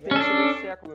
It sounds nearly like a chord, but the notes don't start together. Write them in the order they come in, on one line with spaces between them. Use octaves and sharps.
C#4 A4 D4